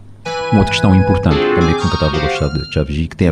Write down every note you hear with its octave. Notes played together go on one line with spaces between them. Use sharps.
E3 B4 G#5 D#7
C4 D4 F4 F#4 G#4 A4
C4 G#4 G#5 D6
A#5 C#6 D#6 F6 G6
F#4 G4 C5 F5 F#5
F6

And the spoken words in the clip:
Uma outra questão importante, também que nunca estava a gostar de já que tem a